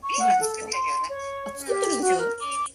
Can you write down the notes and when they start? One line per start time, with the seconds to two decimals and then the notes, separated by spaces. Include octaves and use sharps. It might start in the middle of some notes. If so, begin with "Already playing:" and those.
0.03 C#6
0.19 F#5
0.40 A4
0.73 C6
1.09 C#5
1.68 G4
2.02 F#4
2.18 A#4
2.40 D6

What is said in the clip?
ルビールはなんですか？作ってるよね。あ作ってるんですね。